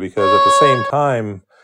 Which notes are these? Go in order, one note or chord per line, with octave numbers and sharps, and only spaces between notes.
C#5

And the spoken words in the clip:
because at the same time,